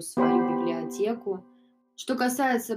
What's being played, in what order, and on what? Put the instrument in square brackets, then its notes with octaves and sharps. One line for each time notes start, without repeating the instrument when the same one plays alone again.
[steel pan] B3 G4 C5 B5